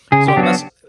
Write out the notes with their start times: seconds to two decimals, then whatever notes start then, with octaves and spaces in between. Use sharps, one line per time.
0.12 C#3 G#4
0.28 G4
0.36 F#3 B3 D4
0.43 F#4